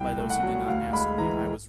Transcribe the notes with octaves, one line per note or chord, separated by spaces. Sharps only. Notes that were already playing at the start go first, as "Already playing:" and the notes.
Already playing: C2 G5
A3
F#5
F#3
D2 F5
G#3 B5
E3 A#5